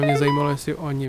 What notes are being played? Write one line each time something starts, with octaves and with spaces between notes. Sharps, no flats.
D#5
F5
A4
G#4
B5